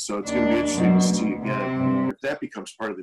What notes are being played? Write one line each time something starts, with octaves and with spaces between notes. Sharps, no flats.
D#2 D4
F#2 B2
D2
C3 C4
G2 C3